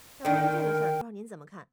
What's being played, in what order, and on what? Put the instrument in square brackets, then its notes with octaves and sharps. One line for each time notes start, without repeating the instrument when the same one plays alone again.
[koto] D3 D#3 [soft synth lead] A#4 [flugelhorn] G5